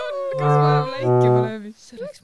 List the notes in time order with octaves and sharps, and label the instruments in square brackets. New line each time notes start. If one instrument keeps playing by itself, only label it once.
[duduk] D3
B2